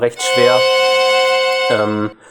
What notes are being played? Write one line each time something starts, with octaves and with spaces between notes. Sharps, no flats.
C5 F#5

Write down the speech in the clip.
recht schwer, ähm,